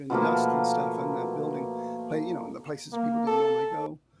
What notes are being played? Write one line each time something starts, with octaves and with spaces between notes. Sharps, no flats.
B2 F3 A3 A#3
A#3
A4